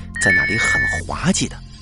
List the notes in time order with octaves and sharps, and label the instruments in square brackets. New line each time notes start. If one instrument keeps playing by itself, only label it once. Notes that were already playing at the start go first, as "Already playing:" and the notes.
[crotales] A#6
A6
C#7